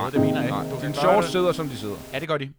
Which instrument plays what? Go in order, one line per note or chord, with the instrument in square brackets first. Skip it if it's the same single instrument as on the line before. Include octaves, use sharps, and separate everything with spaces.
[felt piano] C3 D#3 A#3 C4 D#4 G#4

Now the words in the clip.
noget. Det mener jeg ikke. Nej, Du gøre shorts det. sidder, som de sidder. Ja, det gør de.